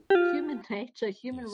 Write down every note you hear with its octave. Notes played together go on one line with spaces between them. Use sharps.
G4
F4